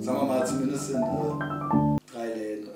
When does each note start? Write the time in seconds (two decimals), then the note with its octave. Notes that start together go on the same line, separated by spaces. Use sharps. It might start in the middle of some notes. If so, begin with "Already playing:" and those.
Already playing: A2 G3 C4
0.18 A5
0.41 G6
0.48 E2 D3 G3 D4 E6
0.79 E6
0.94 E5
1.02 A5
1.09 E2 D3 G3 G5
1.20 A5
1.30 C6
1.41 G6
1.50 E6
1.61 D6
1.71 D2 D3 A3 D4 A5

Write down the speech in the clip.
Sagen wir mal zumindest in äh, drei Läden.